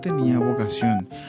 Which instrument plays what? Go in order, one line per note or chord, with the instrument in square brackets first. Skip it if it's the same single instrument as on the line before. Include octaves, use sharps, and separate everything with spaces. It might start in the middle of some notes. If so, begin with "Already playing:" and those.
[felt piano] G4
A2
G#4
F#5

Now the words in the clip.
tenía vocación.